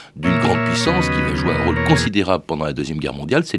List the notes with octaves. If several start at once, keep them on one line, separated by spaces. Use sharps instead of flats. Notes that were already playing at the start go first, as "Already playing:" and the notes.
A#2 A#3 C#5 E5
C#5 E5
C#5
D#2 C#3 F#3 B3 B4 D#5
E2 B2 A#3 B4 D#5
A#4 C#5
G#4